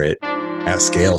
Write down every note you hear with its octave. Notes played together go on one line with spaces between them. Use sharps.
G#2 F3 D4
D4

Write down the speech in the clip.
it at scale